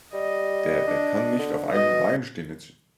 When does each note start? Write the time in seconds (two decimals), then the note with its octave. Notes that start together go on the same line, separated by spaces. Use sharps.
0.13 G3 D#5
0.87 D4
1.39 D3
1.73 B2 D#5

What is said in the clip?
Der, der kann nicht auf eigenen Beinen stehen, jetzt